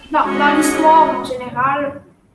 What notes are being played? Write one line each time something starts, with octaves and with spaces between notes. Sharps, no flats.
E3 G#3 C#4 F#4 C#5 D#5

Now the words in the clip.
Dans, dans l'histoire en général,